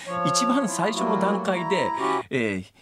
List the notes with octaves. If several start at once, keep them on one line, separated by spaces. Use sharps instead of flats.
F3 C#5
E4 F4
F#3 G3 A3 A#3 E4 F#4
E4 A#5
C#4 E4 F#4 G4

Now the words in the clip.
一番最初の段階で、えー